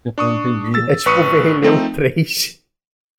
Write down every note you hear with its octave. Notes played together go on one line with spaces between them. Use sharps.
D4 C#6 D#6
E6 A6
A1 B4 C#6 D#6 C#7 D#7
F3 A3 C4 D#4